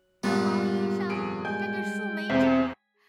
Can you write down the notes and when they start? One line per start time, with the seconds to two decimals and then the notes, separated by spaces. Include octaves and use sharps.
0.23 G2 A#2 G3 G#3 A#3 B3 F4
1.09 F2 G#4 D7
1.45 G#3 G5 G#5 G6
2.30 E2 C4 C5 E5